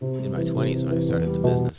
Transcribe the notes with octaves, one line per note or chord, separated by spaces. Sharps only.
C3
G3
E3
C3
C3
E3
E2
G3
B2